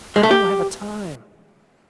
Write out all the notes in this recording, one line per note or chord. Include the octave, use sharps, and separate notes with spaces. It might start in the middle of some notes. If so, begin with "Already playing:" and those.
G#3
A3
G4